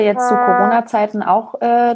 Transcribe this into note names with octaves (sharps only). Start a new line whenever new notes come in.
B3